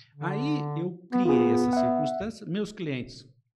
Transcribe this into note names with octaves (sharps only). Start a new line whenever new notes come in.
D3
B3
B3 F4 G#4
E5 F#5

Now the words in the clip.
Aí eu criei essa circunstância, meus clientes,